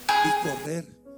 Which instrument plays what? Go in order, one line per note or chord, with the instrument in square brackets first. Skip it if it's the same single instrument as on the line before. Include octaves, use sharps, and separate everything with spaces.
[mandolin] G#4